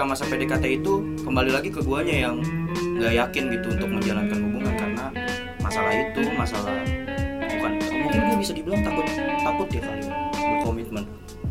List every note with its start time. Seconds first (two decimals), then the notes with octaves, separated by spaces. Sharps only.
0.22 D#3
2.02 D3
2.14 D#3
2.42 E3
2.69 F3
2.96 F#3
3.38 F#3
3.78 G3
4.19 G#3
4.60 G#3
4.69 A3
4.78 G#3
5.16 B3
5.71 A3
6.17 A#3
6.26 B3
6.67 C4
7.08 C#4
7.42 E4
7.49 D#4
7.91 D#4
8.00 D4
8.09 C#4
8.18 D4
8.73 D#4
8.91 D4
9.00 D#4
9.18 C#4
9.29 D4
9.83 C#4
10.11 D4
10.38 D4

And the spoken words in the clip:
masa PDKT itu kembali lagi ke guanya yang nggak yakin gitu untuk menjalankan hubungan karena masalah itu masalah bukan mungkin gue bisa dibilang takut takut ya kali ya berkomitmen